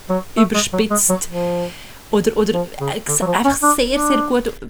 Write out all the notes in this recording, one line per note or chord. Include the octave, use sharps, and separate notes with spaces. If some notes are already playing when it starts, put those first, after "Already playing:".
F#3
A3
G#3
F#3
G#3
F#3
F3
F3
C#3
D3
F#3
F3
C#4
D4
D4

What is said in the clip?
überspitzt oder, oder äh, einfach sehr, sehr gut